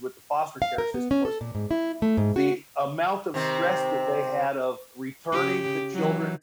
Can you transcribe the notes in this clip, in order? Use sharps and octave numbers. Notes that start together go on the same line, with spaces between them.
F5
A#4
B3
C#4
A4
A#2
G#2
E4
A3
G#2
F#4
C3 D#3 C4
C#3 G4
E3 F#3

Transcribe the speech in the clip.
with the foster care system was the amount of stress that they had of returning the children